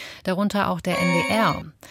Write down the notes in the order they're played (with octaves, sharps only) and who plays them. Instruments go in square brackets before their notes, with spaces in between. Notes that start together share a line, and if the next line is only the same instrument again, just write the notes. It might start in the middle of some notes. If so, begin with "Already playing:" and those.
[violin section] C4 A#5 [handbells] C#5 C#6 [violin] C#7 D7